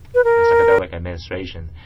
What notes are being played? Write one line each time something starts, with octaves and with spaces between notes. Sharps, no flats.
B4
A#4